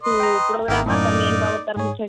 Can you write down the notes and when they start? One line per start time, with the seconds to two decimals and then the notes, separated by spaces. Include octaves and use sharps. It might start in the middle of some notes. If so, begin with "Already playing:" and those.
0.03 B4 D#5 C6
0.20 G5 A#5
0.68 G#1 D#3 A#3 A#4 E5 G5
0.86 F#2 A2 A#3 D#4 D5
1.77 G#2 G#4 C#5